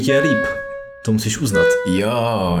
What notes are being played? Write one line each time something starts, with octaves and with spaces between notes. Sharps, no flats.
C#5
B4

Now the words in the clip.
tě je líp. To musíš uznat. Jo,